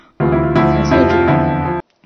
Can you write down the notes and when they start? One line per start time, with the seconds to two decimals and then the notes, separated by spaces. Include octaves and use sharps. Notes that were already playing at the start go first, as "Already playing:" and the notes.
0.20 D2 C3 E3 F4
0.32 E4
0.43 F4
0.56 D2 D3 F3 E4
0.91 F2 C3 F3 E4
1.10 F4
1.28 E2 D3 F3 E4
1.65 F3